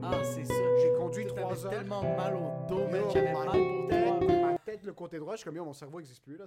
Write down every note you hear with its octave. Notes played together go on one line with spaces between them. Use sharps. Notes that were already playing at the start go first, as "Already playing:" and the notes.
Already playing: B2 G#3 C4
C#5
B4
C3 E3 G3
C5
G4
F#4
F4
F#4
F4